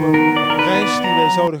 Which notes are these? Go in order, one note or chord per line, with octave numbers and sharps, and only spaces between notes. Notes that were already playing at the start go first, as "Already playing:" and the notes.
Already playing: D#3
B3 A#4
D5
D#3
A#4
B4
B3
D5
F#3 A#5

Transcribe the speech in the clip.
een reis die wij zouden